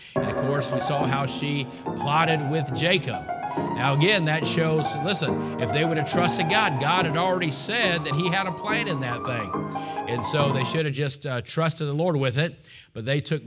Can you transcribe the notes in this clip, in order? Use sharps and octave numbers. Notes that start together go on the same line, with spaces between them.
C#2 B2 G3 C#5
D5
C#5
D5
C#5
F#5
G5
E2 C3 F3 A#3
G#2 F3 A#3 A5
G#5
G5
F5
F#5
D2 C3 E3
F#5
F5
G#5
B5
F#2 D3 F3 G#3 A#5
B5
A#5
A#5
A#5
A2 F3 A#3
F#5
G5
G#2 D#3 G3 A#3
E5
F5
F#5
F#5
C2 A#2 G3 A#3 G5
G#5
G5
A5
G#5
A#5
C#2 C3 E3 G3 B5
D#2 D3 F#3 C#6
D6
D6
A#5
A#5
F#2 D#3 G#3 B5
C#6
D6
D#6
D6
F#2 D#3 G#3 C6
G5
G#5
A5
C6
B5
A#2 F3 A3 C6
B5
C6